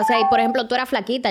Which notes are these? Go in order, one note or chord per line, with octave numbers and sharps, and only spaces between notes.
A5
A6
C#6
G5